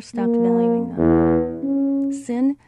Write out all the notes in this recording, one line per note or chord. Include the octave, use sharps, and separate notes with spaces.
A#3
E2
C#4